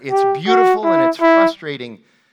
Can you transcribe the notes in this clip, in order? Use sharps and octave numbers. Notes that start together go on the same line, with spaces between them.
G4
F#4
E4
E4